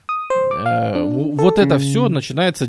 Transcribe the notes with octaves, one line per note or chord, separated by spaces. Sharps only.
D#6
C5
D6
F5
D4
A4
C#3